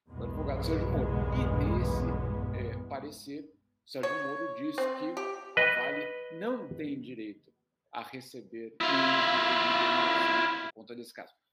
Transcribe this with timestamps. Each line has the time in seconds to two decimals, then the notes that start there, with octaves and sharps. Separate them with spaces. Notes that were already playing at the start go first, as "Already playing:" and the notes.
0.10 F#1 B1 E2 G2 G#3 B3
4.03 C#5
4.78 C4
5.17 G4
5.57 B4 D#5
8.81 E4 F4